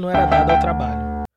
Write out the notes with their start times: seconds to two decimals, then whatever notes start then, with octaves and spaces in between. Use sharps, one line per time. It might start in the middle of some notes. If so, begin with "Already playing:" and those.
0.14 D2 E5 G5
0.32 D2 E5 G5
0.49 E5 G5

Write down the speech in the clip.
não era dado ao trabalho,